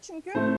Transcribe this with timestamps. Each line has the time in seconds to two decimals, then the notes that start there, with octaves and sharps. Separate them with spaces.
0.34 A2 A3 C4 C5